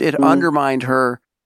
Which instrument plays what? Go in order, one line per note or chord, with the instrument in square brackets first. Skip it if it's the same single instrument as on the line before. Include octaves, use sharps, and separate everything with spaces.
[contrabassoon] C#3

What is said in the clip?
it undermined her